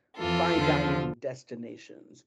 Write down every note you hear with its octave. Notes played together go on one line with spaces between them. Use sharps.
F2 E3 F4 A4
E2 D3 F3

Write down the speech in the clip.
fine dining destinations.